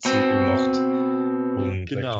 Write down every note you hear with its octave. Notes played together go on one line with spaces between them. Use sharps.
B2 C4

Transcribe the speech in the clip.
macht, um Genau.